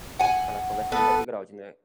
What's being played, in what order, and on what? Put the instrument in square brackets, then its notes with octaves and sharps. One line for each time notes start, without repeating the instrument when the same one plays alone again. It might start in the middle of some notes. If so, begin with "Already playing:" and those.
[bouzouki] F#5 G#5
[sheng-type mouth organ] B3 A4 [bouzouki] B4